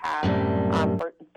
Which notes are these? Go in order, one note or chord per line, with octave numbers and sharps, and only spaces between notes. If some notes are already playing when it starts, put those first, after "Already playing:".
F#2 A2 C3 G3